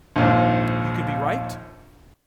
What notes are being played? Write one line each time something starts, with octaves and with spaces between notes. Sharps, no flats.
A#1 D#2 G#2